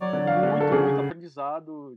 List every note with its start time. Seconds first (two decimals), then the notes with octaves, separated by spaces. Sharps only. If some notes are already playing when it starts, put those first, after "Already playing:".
Already playing: F#3 C#5 D5
0.13 D3
0.27 F5
0.43 D3
0.60 A4
0.72 C#3 G#4